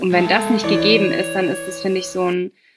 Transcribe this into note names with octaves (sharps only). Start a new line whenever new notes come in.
G#3 A4
E3 C#5 D5